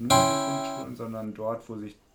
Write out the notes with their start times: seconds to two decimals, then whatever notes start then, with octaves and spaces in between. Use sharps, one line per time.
0.10 C#4 E4 G5 C6